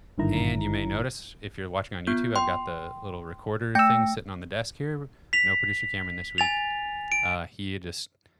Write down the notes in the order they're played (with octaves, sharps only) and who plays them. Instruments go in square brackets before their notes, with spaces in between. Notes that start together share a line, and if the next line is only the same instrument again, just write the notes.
[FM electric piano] G#1 G2 D3 D#3 E4 A#5
[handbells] B3 F4 G6
G5 C6
[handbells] A3 A#6 C#7 [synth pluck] G5 E6
[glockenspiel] B6 F7
G#5 A6 F7
D7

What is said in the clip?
And you may notice if you're watching on YouTube, I've got the little recorder thing sitting on the desk here. No producer Cameron this week. Uh, he just